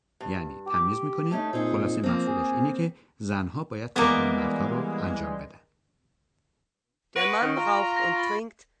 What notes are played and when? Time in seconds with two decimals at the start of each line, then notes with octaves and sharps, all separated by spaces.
0.20 G2
0.66 G4
1.31 A3 C#4 D#4
1.53 A#2 C4 D#4 G#4
2.03 F3 A#3 C4
2.27 G#4
3.96 E3 G3 G#3 A#3 B3 A#4 D6 D#6
7.16 B4 F#5 C#6 A#6 D7
7.42 D#3
7.57 F4 A#5
7.96 A#6
8.16 B5 A6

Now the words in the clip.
یعنی تمیز می‌کنه. خلاصه مقصودش اینه که زنها باید کارهای مردها رو انجام بدن. Der Mann raucht und trinkt,